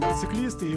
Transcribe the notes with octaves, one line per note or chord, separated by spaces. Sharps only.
D3 F4 A4